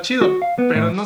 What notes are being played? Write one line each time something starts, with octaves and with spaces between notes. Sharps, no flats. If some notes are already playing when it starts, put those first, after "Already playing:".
F#4
F5
B3
A2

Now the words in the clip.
chido, pero no